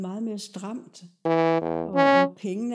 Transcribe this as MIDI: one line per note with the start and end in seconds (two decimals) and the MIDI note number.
1.25 1.59 52
1.61 1.85 40
1.94 2.22 61